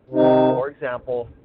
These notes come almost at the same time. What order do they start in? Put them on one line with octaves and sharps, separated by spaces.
C3 D#4 D#3